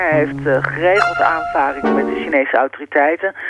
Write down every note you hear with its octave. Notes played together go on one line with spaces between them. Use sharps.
C#3
F5 E6 F6
A3 A#3 D4 F#4 G4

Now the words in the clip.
Hij heeft eh, geregeld aanvaringen met de Chinese autoriteiten.